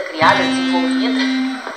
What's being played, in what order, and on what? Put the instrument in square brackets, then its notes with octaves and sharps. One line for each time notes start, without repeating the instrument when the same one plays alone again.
[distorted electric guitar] C4 C5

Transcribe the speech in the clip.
criada, desenvolvida,